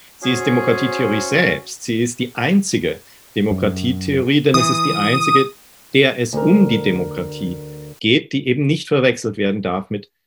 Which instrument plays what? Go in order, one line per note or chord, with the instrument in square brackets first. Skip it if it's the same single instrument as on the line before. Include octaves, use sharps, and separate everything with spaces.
[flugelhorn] C#4 [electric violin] F#4 [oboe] G#4 [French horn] C5
[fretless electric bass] F#2
[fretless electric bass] E3 [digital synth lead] D#6
[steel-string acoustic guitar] D2 A#4